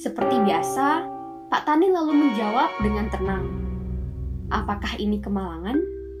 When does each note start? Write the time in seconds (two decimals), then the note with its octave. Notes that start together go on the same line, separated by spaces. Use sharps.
0.21 C#4 G4
2.09 F#4 A#4 C#5 C#6
3.25 F1 B1 F2 F#3